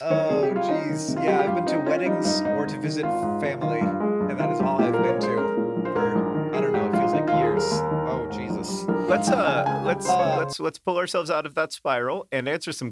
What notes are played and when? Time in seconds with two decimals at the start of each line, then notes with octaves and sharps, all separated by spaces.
0.10 D#3 C#5
0.29 C3 G#4
0.43 G4
0.50 G3
0.56 F4
0.69 C#4 D#4
0.89 D#3
1.08 C3
1.16 F4
1.28 G3 G4
1.39 G4
1.47 G2 F4
1.67 C4 D#4
1.86 C#4 F4
2.06 G3 D#4
2.25 G2 D#4
2.45 G#2 D#4
2.64 G#1
2.84 D#3
3.03 G#1 F4
3.23 G#2
3.42 G#1
3.61 D#3 F4
3.81 G2
4.00 G#3
4.20 G2
4.39 D#3 F4
4.60 G2 G4
4.79 A#2 G4
4.93 A#1 A#4
5.08 C#5
5.18 G#3
5.23 C5
5.37 C#4 A#4
5.57 A#2
5.76 A#1
5.85 C5
5.95 G#2 A#4
6.15 A#1
6.35 D#3
6.54 G3 G#4
6.74 G#2 G4
6.93 A#1 F4
7.13 D#3 D#4
7.27 D#2 F4
7.42 G#4
7.52 G3 A#4
7.71 D#2
7.91 D#3
8.11 D#2
8.30 G#2
8.50 A#1
8.68 G3
8.88 A#1 A#4
9.08 G#2 F5
9.27 A#1 G5
9.47 C#3 G#5
9.57 G5
9.66 C#2 G#5
9.86 G3 G5
10.05 C#2 C5
10.19 C#5
10.25 C#3
10.32 C5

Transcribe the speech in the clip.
Oh geez, yeah, I've been to weddings or to visit family, and that is all I've been to for I don't know. It feels like years. Oh Jesus. Let's uh let's Uh, let's let's pull ourselves out of that spiral and answer some